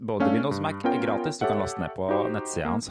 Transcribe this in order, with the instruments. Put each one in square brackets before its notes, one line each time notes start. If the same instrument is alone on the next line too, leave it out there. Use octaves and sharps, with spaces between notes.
[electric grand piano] A3 C#4 D4 F5 E6
G2
B3 C#4 F4 A#4 G5
G4 A4 C#5 E5 F#5
D#4 F#4 G4 C5
A#3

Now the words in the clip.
både Windows og Mac gratis. Du kan laste ned på nettsida hans.